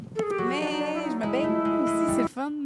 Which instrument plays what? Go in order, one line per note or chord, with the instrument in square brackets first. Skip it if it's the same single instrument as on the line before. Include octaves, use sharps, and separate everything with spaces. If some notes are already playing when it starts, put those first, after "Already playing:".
[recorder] A4
G#4
G4
[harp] F#3 [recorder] F#4
[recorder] D4
D#4
D4
E4
D#4
[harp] G#3 [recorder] E4
[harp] A3
G#3
G#3
G3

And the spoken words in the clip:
Mais je me baigne aussi, c'est le fun.